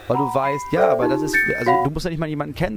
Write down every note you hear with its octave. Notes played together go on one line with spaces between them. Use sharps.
F#5 A#5 B5
B5 C7
A4 C5 D5 E5 G5
D#4 F4 G4
G6 A6 C#7
F#4 C#5 F5 F#5 B5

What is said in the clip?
Weil du weißt, ja, aber das ist, also du musst ja nicht mal jemanden kennen,